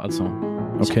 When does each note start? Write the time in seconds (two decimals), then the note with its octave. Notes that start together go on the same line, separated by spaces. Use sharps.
0.09 E3
0.25 A2
0.42 G#3
0.58 A#1
0.74 E3